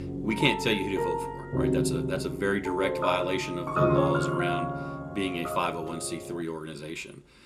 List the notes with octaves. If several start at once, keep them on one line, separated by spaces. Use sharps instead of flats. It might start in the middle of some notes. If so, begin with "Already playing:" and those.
Already playing: F#1 F#2 F3
A#5
A4 A5
A#4 A#5
C#2 C3 D#3 F#3
A4 A5
C5 C6
D#5 D#6
C#6
D#2 C#3 F3 D#5 D#6
C6
C#5 C#6
F6
F5 F6
D#5 D#6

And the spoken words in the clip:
we can't tell you who to vote for, right? That's a that's a very direct violation of the laws around being a 501c3 organization.